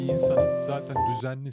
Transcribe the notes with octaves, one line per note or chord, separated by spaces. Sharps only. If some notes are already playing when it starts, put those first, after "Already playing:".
Already playing: C3 F3 C4
C5
C5
D5
A5